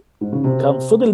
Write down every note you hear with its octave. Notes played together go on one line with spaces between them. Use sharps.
G#2
C#3
C3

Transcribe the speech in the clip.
كان فضل